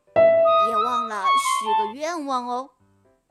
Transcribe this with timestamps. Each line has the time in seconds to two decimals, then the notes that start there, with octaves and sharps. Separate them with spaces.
0.16 E5
0.45 D#6
0.73 D#6
0.81 E6
0.89 D#6
1.23 C#6
1.45 C6
1.66 A5